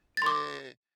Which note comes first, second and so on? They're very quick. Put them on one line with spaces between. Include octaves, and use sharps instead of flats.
A6 C6 D6